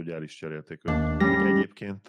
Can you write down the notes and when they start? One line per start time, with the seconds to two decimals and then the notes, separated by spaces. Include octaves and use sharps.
0.88 D#2 D4
1.20 G3 C#4 A#6